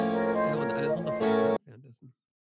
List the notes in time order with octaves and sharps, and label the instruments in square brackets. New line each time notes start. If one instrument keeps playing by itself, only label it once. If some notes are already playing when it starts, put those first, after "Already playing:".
Already playing: [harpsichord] A2 F3 A#3 C#4
[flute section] A#4 C#5
C5 D#5
A#4 C#5
D#5
C#5
C5 D#5
[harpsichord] A2 A3 C#4 F#4 [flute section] A#4 C#5